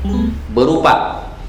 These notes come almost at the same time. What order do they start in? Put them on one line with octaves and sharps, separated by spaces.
G3 G#4 B3 A3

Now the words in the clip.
berupa